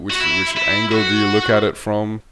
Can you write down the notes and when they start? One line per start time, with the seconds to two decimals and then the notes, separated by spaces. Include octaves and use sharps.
0.10 F#4
0.20 E4
0.57 E4
0.92 F#4